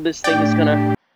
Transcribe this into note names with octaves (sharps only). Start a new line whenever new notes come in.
A2 A3 D4 G4 D5 G5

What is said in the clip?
this thing is going to